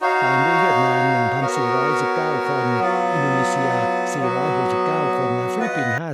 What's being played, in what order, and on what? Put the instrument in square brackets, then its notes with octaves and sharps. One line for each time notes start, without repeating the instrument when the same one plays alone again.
[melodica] D#4 F#4 C#5 F5
B3 F#4 A#4 C#5
F#3 B3 F4
F#3 B3 F#4
F4 B4 D#5 F#5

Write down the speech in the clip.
ตามด้วยเวียดนาม 1,419 คน อินโดนีเซีย 469 คนและฟิลิปปินส์